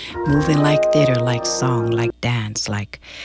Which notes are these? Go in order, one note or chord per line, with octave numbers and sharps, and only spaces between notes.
F4 A#4
C5
C4 C#5
D5
G#3 D#5
G#3
D#4 D#5
A#3
F3 D5
F3
C#4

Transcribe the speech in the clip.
moving like theater, like song, like dance, like